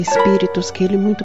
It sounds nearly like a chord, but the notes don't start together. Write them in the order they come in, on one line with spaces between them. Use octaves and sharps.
A5 C#5 A#4 B5